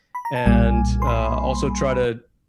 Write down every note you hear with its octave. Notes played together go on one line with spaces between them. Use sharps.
B5
A#5
A5
B1 A#2 G3 A#3 G#5
C6
B5